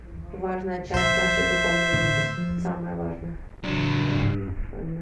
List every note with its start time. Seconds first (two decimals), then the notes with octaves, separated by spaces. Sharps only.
0.94 A#1 C5 E5
1.92 A2 D3 D#3
2.37 F3
3.64 A2 C#3 E3 F#3 D4